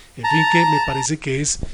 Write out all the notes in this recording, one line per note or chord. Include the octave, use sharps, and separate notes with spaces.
A5 A#5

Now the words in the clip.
En fin, que me parece que es